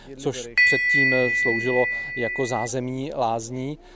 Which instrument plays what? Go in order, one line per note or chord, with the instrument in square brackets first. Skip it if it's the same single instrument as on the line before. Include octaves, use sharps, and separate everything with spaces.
[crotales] B6 D#7